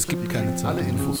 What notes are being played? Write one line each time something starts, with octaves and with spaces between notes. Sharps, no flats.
F3
C4
C#3
C#3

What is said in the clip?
Es gibt die keine kriegen alle. Infos